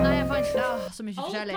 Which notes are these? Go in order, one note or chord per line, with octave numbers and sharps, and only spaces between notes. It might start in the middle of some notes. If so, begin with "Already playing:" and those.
Already playing: C2 C3 F3 C4 D#5
D#5
D5
C5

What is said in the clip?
Nei, jeg fant ja, så mye Alt forskjellig.